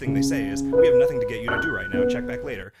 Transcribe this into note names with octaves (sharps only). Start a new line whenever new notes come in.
C#3
B4
F#6
B3